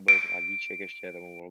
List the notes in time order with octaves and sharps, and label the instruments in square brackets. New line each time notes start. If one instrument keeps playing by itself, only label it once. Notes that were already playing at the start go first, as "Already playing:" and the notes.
[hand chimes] D7